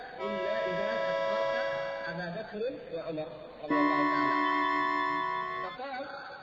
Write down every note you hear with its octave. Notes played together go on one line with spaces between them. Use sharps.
E4 C#5
D4 F#4 E5 B5 C6 A6